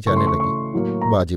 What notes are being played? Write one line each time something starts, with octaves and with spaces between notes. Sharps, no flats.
C#3 E3 A3 C#6
C6
C#6
C#6
A2 F#3 A#3
A#5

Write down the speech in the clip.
जाने लगी, बाजे